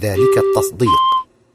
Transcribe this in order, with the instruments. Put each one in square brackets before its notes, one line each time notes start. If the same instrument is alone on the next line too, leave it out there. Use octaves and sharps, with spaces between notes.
[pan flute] G4
C6